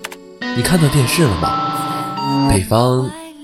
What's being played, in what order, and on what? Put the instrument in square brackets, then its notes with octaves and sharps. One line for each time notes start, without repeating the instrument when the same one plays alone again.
[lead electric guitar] B3 [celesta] A#6
[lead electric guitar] D3 D#3
[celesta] G5 E6
[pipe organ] C#3 [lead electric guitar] A#5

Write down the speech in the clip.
：“你看到电视了吗？北方